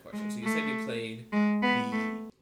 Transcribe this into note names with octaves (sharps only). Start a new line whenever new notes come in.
G#3
A3
G#3
B3
A3